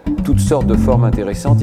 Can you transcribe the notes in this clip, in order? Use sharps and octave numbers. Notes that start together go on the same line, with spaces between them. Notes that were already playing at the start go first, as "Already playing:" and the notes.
D4
F#3
G2
C3
C2
F1
B2
B3
F3
A2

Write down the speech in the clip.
toutes sortes de formes intéressantes.